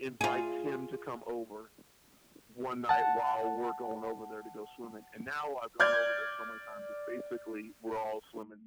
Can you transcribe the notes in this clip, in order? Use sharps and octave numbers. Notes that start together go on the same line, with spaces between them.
F4 G#4
F#5 A5
D5 F6 G6 G#6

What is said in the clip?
invites him to come over one night while we're going over there to go swimming. And now I've gone over there so many times. It's basically we're all swimming